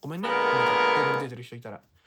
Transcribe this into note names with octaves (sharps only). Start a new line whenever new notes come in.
A#2 D3 G#3 B3 A#4